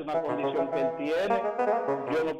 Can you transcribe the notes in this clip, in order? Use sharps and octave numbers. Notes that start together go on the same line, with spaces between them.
E3
B2
C#3
E3
E3
A#3
G#3
B3
G#3
A#3
C#3
B2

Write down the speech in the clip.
una condición que él tiene, yo no